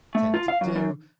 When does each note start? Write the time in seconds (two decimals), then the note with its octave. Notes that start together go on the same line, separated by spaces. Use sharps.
0.15 A3
0.34 F4
0.48 F5
0.61 F#2
0.76 F#2